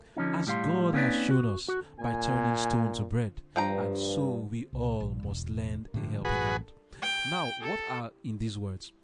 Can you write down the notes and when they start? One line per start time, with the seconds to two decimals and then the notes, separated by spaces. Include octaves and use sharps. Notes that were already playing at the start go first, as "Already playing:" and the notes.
0.17 D3 F3 C#4 D#4
0.47 A2 G3 F5 C6
0.93 A#3 C4 C#4 D#4 B4 D5
1.31 F#4
1.68 F#4
1.99 A#2 G#5
3.56 G2 F3 G5 A#5
4.73 C2
5.00 A#1
5.23 E1
5.94 A2 D3 F3
6.25 A1 F#4 G#4 B4
7.03 G5
7.62 A4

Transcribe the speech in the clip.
as God has shown us by turning stone to bread and so we all must lend a helping hand. Now, what are in these words?